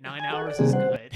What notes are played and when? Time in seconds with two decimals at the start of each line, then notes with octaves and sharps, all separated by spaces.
0.20 G#5
0.33 A4 F#5
0.47 D5
0.59 C3 D#3 G3 A#3 C4 G#4
0.73 C5 F#5